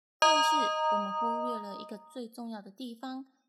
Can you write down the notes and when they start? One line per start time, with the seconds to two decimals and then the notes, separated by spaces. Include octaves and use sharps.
0.22 D#5 A#5 D#6